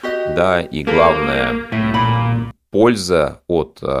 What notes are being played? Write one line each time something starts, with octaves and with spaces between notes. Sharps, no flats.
F#4 G4 D#5
A#3 G4 A4 B4
A2 E5
A#2 B5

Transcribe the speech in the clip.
да, и главное, польза от